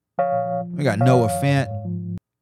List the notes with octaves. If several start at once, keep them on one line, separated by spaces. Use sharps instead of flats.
F3 C#5 F5
A#2
F3
F3
F3
F3
D#3 C#5 F5
F#2
F#2
G#2
G#2
G#2
F3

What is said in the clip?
We got Noah Fant